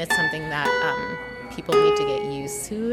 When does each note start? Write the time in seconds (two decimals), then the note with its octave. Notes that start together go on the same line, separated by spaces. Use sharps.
0.10 A5
0.65 B4
1.72 G#4